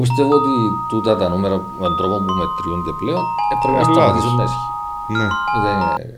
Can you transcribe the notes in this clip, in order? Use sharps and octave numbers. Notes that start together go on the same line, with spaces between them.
A#5
D#6
D#6
C6
A#5
G#5
A#5
D#6
F6
C6
G#5
A#5